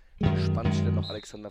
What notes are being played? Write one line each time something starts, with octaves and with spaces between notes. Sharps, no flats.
F#2 D#3 G#3
F#2 D#3 G#3